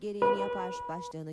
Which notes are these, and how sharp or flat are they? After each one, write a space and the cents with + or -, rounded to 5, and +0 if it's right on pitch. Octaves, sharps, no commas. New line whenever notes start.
B4 -25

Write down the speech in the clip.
gereğini yapar başlığını